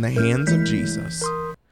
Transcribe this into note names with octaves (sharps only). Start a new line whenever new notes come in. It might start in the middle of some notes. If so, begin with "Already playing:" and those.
A#1 C#4 A#4 F6 G6
E3 G#3 A3 E4 G6 B6
A#4 C6 D#6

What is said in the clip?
the hands of Jesus.